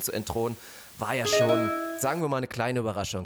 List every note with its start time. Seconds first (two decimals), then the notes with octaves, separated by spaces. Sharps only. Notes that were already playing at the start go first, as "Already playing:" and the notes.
1.24 G#4
1.32 D#5
1.41 F#4
1.49 E4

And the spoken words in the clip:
zu entthronen, war ja schon, sagen wir mal, eine kleine Überraschung.